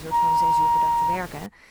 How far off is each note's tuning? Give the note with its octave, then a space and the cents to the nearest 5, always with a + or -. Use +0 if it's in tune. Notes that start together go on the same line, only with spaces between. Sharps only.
A#5 +15